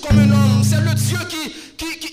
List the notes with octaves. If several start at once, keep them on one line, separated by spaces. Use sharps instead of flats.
G#2 C3